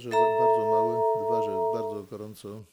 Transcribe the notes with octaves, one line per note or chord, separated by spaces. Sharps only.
A4 E5 A#5